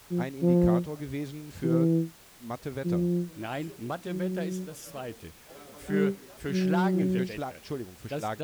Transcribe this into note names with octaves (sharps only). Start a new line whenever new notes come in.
F3
F3
E3
F3
F#3
G3
F#3